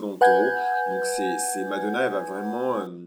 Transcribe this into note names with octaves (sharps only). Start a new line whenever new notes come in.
B4 F#5 G#5 G6 G#6